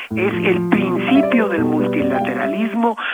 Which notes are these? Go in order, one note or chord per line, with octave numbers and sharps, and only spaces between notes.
A2
F3
F3
B2
G3
F5
G3 E5
D5
C5
G3 B4
B2 A4
G3 B4
B2 D5
G5
G3 F5
G3 E5